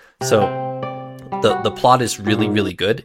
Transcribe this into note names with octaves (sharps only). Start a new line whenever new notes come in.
C3
C4
D5
G3
F#4
A#2
G#2